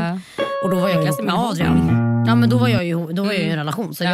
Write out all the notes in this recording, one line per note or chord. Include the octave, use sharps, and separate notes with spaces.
C#5
E2
A#2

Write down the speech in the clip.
Ja. Och då var jag ihop med Adrian. Ja men då var jag ju, då var jag ju i en relation så jag,